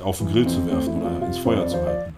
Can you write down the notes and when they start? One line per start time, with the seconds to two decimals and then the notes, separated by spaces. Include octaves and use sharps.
0.20 E3
0.45 F2 C4
0.70 A3 C4
0.87 E4
0.96 F2
1.05 F4
1.20 C3 F4
1.45 F2 C5
1.60 D5
1.71 F3 C5
1.87 D5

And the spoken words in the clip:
auf den Grill zu werfen oder ins Feuer zu halten.